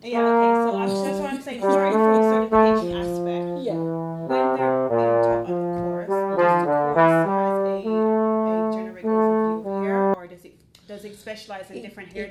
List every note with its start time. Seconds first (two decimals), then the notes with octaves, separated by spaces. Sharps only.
0.12 A#3
0.71 G3
1.60 G3
1.90 A3
2.50 A3
2.79 F3
3.68 E3
4.28 C3
4.58 C3
4.87 A#2
5.46 F3
6.06 G3
6.35 F3
6.65 D3
6.95 E3
7.24 G3
7.84 A3
9.03 A3
9.62 G3